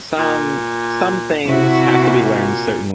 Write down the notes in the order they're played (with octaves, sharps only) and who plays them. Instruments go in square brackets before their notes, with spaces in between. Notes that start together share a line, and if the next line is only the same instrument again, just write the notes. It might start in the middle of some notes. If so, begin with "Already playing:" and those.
[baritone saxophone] A#2
[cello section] C3 E4 F#4
[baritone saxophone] A#2